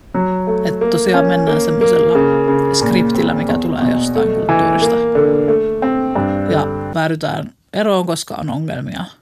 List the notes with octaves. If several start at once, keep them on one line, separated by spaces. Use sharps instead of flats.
F#3
A3
A#3
C#4
A#3
A#3
C#3
C#3
A#2
C4
E2
B2
A3
E3
A#3
D3
A3
C4
G2
D3